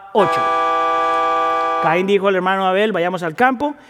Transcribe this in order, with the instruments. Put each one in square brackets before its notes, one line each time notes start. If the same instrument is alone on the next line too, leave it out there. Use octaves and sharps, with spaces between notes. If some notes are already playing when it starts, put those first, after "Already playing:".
[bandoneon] E4 G4 B4 G#5